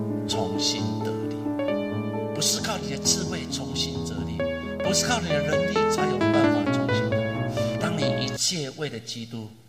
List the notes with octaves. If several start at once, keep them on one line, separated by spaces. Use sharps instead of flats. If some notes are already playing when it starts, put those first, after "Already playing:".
Already playing: A2 G#3
D4
A4
D4
A2
A4
D4
D4
C#5
G#3 D5
A2
A4
G#3
E2
G#3
E2
E2
C#3
E2
E2
E2
E2 C#5
G#3
C#5
E2 D5
E2
G#3 D5
E2 C#5
G#3 A4
G#3 F#4
A2 E4
E4
A2 D4
B1 C#4
A2 B4
A2 C#5
B1
A2 D5
G#3
B1 C#5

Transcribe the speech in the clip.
重新得力。不是靠你的智慧重新得力，不是靠你的能力才有办法重新得力。当你一切为了基督，